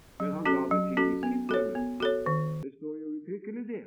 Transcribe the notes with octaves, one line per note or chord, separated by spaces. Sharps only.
F#3
C#4 F#4 A4
F#3
C#4 F#4 A4
B3
F#4 A4 C#5
B3
F#4 A4 C#5
D#3